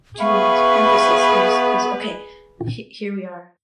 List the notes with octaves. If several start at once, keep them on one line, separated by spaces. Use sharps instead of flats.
B3 G#4 B4 E5 F5 B5 C#6